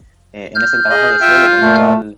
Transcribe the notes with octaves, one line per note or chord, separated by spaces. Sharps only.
F6 G6
G#4 D#5
F4 E5 G5
A#2 A3